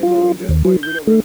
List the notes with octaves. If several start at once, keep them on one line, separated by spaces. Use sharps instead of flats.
F4
D#2
F#3
G6
A3